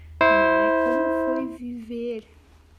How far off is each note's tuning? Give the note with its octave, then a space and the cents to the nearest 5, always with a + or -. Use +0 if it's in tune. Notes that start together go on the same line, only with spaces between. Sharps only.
E4 -20 C5 +0